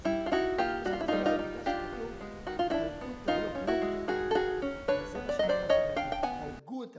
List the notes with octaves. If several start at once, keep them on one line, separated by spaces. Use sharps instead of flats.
G3 E4
F4
D#4 E4 F#4
A#3 F4 G4
G3 F#4
F4
E4
G3 D#4 F4
D#4 F4
D#4
D4 F4 G4
B3
G#3
D#3 F#4
F4
D4 E4 F#4
B3
D#3 D#4 F4
C#4
E4 F#4
G#3
D#3 F#4 G#4
A4
D#3 F#4 G#4
C#4
D4 B4 C#5
B3
D5
F#3 D#5
C5 D5
D#3 C#5 D#5
D4 F5 G5
G5
B3 F#5 G#5